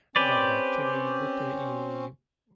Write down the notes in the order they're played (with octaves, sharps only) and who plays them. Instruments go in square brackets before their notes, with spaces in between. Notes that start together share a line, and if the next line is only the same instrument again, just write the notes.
[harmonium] C4 C#4 C5 [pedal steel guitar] G4 B4 D5